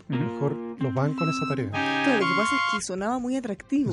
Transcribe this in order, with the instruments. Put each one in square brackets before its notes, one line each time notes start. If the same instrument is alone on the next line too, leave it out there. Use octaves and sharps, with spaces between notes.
[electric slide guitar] A#3 F4 A#4
C4
[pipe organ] E6
[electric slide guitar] C#3 C#4 [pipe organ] D#4 G4 G#5
[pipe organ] F5 C6 C#6